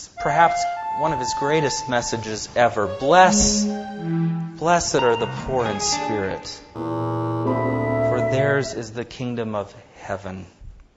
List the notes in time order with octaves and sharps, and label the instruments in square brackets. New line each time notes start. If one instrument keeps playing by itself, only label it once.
[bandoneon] F5
A5
[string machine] C#5
G#3
G5
E3
[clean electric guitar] A#5
C2
D#2
G#4
D4
[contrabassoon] E2 [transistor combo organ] A#2
[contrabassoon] D2 [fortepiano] C4 B5 [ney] E5